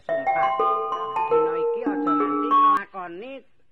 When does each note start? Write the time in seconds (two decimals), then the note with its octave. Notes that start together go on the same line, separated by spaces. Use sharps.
0.09 E5
0.27 G5
0.43 C6
0.60 A4
0.92 C6
1.16 A5
1.31 A#4
1.86 D4
2.07 E6
2.20 G#4
2.51 C#6